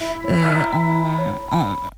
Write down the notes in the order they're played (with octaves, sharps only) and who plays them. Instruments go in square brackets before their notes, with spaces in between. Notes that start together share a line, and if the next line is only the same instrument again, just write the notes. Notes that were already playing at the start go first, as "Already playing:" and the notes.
Already playing: [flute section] E4 [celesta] E5
[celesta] C#5
A#5
B5
C#5
B5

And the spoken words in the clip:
euh, en, en,